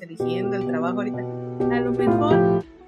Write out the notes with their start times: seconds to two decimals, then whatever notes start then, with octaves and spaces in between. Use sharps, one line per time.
0.20 B2 G4
0.43 G4
0.66 B2
1.13 B2
1.60 B2 G4
1.99 G4
2.07 A2 F4
2.18 F4
2.31 F3 G4